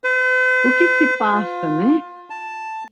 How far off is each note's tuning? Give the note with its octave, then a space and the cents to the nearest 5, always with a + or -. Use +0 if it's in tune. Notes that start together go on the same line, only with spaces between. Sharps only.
C5 -45
F4 +20
A5 +5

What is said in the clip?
O que se passa, né?